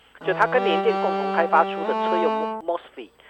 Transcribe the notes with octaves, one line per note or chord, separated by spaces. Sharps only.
E3
G3
G3
G3
A3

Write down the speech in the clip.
就它跟联电共同开发出的车用 mosfet